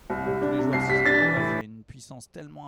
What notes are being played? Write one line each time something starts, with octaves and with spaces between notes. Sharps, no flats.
C2
G3
D4
C3
C2 C7
G3 B6
D4 A6
E3
A2